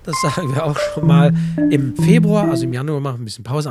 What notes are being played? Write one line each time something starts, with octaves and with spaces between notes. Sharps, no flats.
C6
D5
E3
D4
E3
E4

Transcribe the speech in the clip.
Das sagen wir auch schon mal im Februar. Also im Januar machen wir ein bisschen Pause.